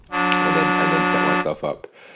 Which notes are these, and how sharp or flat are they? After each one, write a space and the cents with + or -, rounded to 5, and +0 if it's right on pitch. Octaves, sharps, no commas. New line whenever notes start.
F#3 -40 D4 -15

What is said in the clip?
and then, and then set myself up